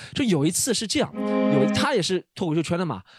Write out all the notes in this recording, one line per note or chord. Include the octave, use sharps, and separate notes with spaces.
G#3 C4